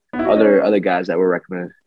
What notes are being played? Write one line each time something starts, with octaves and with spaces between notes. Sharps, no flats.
B3
E4
F#4
D#5
C#4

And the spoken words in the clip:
other other guys that were recommended.